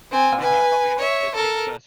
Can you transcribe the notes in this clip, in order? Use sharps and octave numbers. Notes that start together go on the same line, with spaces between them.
C4 G#5
B4 G#5
C#5 E5
A4 A#4